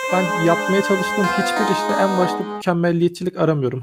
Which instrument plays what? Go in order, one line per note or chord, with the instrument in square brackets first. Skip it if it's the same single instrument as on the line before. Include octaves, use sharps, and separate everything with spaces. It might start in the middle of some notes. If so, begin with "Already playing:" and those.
Already playing: [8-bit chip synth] C5
[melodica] D4
G#3
G#3
D4
D4
G#3
G#3
[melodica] B3 [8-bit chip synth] F4
[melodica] B3
[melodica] G#3 [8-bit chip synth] D#4
[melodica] G#3
[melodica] D4 [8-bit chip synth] D#4
[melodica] B3
G#3
G#3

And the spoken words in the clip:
Ben yapmaya çalıştığım hiçbir işte en başta mükemmelliyetçilik aramıyorum.